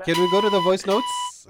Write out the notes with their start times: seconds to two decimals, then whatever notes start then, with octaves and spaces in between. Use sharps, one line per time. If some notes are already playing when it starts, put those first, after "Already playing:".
0.14 B5
0.90 B5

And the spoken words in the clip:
Can we go to the voice notes?